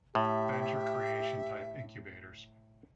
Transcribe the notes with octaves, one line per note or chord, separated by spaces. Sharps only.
A2 G4 E5